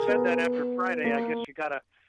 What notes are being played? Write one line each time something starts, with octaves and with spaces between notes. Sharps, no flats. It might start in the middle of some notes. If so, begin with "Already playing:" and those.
Already playing: G#4 A#4
B3
A#3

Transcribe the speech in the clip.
said that after Friday, I guess you got to